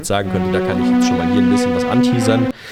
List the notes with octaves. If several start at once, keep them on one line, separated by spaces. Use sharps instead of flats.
F#3
B3
B3
B3
C4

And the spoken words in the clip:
jetzt sagen könnte, da kann ich jetzt schon mal hier ein bisschen was anteasern.